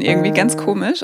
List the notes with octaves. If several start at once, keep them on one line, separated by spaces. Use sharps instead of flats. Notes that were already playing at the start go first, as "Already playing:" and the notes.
D#3